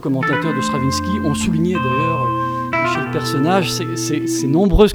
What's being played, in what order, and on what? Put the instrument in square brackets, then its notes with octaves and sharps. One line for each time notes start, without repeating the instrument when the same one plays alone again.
[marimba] E3
[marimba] D4 [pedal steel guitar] A4
[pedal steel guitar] B4
[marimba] A3 [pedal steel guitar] C5
[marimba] A3
F2
D4
A3
A3
A3
A3
[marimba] B2 [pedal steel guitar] C5
[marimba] B2
B2
E4
B3
B3
[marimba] B2 [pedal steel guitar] E4
[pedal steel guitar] F4
[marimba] B3 [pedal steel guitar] G4
[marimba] B2 [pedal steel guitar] A4
[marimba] E4
B3
B2
B2
E4
E4
E4
B3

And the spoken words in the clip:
commentateurs de Stravinsky ont souligné d'ailleurs chez le personnage ces, nombreuses